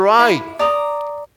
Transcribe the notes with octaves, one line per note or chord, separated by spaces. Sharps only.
E4
D5 A#5 D#6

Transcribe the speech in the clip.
right.